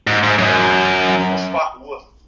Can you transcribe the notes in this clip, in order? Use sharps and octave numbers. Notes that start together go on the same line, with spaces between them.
G#2
G#2
F#2